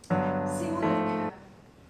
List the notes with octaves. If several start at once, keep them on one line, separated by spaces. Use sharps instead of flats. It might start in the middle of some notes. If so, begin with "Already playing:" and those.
G2 D3 F#3 B3 D4
G#2 F3 A3